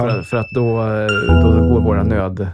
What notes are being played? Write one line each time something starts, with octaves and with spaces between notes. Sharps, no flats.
E7
F6
E2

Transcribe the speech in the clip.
för, för att då, eh, då går våra nöd...